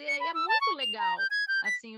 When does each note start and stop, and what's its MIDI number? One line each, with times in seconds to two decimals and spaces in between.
0.08 0.16 97
0.20 0.34 83
0.34 0.48 88
0.48 0.60 81
0.61 0.73 85
0.80 0.93 101
0.98 1.16 82
1.18 1.27 91
1.31 1.47 92
1.48 1.61 91
1.65 1.75 95